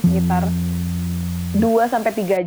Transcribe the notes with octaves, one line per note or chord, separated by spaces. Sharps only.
F2 F3